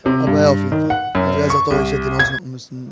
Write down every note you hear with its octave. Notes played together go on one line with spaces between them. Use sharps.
C3
G2
D#3
F#5
F#2
C#6
C2
G#6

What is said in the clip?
Aber er auf jeden Fall. Also er sagt auch, ich hätte ihn ausnocken müssen.